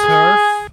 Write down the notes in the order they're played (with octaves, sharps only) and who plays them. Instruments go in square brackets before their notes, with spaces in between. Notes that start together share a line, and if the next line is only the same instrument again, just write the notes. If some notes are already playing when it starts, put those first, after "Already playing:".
Already playing: [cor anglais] G#4